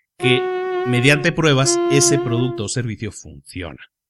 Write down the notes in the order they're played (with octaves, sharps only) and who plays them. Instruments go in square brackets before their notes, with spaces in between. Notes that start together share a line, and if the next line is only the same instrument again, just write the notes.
[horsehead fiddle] F#4
F4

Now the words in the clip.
que mediante pruebas ese producto o servicio funciona.